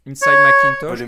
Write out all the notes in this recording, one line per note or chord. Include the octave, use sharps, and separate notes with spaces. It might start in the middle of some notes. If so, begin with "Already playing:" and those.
C#5